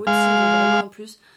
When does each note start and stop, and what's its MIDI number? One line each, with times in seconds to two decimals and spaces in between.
0.07 0.80 56
0.07 0.80 77